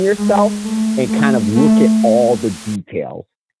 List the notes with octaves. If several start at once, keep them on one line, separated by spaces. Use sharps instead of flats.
G#3
A3
A3
A3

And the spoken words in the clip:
yourself and kind of look at all the details